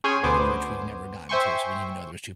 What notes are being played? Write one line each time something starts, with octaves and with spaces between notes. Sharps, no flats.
C#4 G#4 C#5 G5 G#5 C6
D2 B3 C5 D6
C5 E5 G5 G#5 C6 C#6